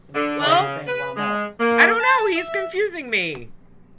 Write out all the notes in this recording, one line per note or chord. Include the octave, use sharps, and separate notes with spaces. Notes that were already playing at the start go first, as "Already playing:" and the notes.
D3
C#3
B4
G#3
A#3
A5
E5